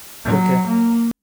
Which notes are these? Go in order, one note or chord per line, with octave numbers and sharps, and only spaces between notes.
F#3
A#3